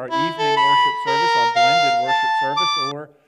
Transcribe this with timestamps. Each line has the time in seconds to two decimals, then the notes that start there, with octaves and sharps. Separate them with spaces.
0.11 E4
0.39 A4
0.57 B5
1.07 A#4
1.56 F5
2.08 A5
2.57 D6